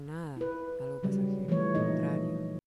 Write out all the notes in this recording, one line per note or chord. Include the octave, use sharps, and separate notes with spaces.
E4 B4
C#3 F#3 G3
E3 F3 G3 A3 C#5
A#2 A3 D#4 D#5